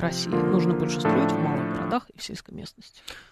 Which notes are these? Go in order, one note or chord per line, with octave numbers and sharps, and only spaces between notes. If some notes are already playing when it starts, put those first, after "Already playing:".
Already playing: C3 F3 C4
D3 F3 A#3 F4 A#4
A2 F3 A3 D4 A4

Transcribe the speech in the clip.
России. Нужно больше строить в малых городах и в сельской местности.